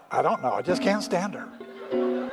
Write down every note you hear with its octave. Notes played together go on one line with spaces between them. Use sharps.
F6 C7
A#3 B3 C#4
G4
B3 C#4 F#4 C5 C#5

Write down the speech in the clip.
I don't know. I just can't stand her.